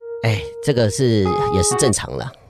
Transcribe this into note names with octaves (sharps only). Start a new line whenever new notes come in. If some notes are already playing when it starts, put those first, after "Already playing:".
Already playing: A#4
G#4
F#4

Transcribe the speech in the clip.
哎，这个是也是正常啦，